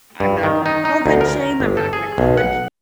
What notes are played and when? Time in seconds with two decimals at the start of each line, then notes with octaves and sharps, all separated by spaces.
0.20 G2
0.43 D#3
0.66 D#4
0.85 D#4
1.06 D2
1.21 A#4
1.60 G1
1.77 A4
1.93 G#4
2.18 B1
2.37 F#5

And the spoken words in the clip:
I'm not gonna COVID shame. I'm not gonna COVID